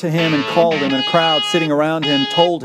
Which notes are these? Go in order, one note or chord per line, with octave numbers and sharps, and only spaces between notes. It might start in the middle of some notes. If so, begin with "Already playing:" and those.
A2
G2
G#4
G#4